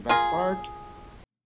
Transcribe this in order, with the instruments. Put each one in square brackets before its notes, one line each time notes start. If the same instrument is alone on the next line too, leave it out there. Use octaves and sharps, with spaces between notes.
[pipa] A#3 F4 G#4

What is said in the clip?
best part.